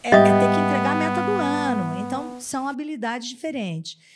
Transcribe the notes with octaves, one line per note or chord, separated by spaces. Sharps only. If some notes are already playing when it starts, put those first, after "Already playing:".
G#2 G3 B3 G4 D#5 E5 D#6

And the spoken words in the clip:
é, é ter que entregar a meta do ano. Então, são habilidades diferentes.